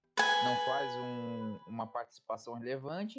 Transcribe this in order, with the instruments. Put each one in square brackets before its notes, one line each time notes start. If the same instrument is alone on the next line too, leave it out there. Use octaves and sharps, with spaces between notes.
[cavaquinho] B4 G#5